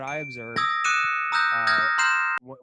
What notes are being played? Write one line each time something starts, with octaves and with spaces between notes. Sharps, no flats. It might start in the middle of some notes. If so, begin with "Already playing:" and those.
D7
D#6 E6 G#6 A#6
D6 D#6 F#6 C#7 D#7 E7
A#5 D#6 E6 F#6 G6 A#6
D#6 F6 G6 G#6 A#6
A#5 C6 F6 G6 C7 E7